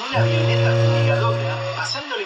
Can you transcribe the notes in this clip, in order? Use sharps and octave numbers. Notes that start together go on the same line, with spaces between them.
A#2 C#5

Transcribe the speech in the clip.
una avioneta fumigadora pasándole